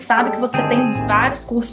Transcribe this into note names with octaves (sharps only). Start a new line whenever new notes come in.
G3 G#3 G#4 A4 G5 A5
G2 D3 D#3 A3 C4 G#4 G5 A5
D#2 A2 D4 G#5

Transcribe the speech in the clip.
sabe que você tem vários cursos